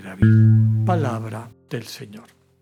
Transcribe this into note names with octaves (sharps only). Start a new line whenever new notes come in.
A2